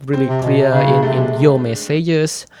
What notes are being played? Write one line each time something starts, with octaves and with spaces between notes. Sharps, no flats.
C4
C3
B2
C3
C#3 D4
G#3
C3 A3
G#3
C3